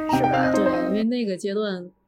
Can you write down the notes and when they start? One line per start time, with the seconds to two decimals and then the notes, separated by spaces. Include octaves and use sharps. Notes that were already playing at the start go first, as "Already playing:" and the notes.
Already playing: D#4
0.09 A#5
0.12 C3 G5
0.24 G5
0.33 C4 F5
0.43 D#5
0.54 D#4 C5
0.66 C5
0.73 C4 D#5